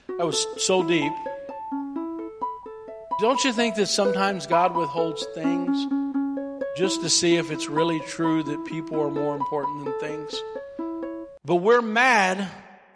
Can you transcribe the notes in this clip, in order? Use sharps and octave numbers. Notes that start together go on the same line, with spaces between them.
F#4
A4
A4
E4
A5
C#5
A5
C#4
E4
A4
B5
A4
E5
B5
B5
E5
E5
B4
E5
B5
B5
A4
C#5
C#4
C#4
C#4
C#4
C#5
C#5
E4
E4
E4
E4
B5
C#5
B5
E4
E4
E4
A4
B5
B5
A4
A4
A4
C#5
E4
C#5